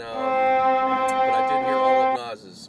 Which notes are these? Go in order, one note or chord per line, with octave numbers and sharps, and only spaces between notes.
C4
C4
C4